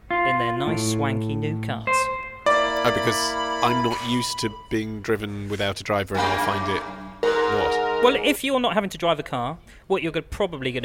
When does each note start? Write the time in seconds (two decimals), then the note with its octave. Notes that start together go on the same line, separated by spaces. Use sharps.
0.11 F4
0.67 A2
1.87 C5
2.46 A#3 E4 D5 B5
6.15 F#2 A#3
7.23 G#2 A#4